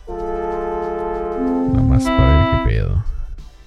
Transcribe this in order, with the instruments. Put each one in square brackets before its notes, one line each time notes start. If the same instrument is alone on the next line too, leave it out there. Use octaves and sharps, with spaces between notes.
[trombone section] F3 G#3 A4
[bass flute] C4
[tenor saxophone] E4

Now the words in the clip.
Nada más para ver qué pedo.